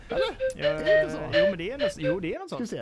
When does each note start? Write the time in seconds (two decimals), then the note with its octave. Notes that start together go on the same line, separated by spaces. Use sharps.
0.10 A#4
0.15 C5
0.40 C5
0.62 D5
0.86 D#5
1.33 D5
1.80 D5
2.03 C5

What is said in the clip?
Eller? Jag, Är det inte så? Jo, men det är något, jo, det är något Ska vi sånt.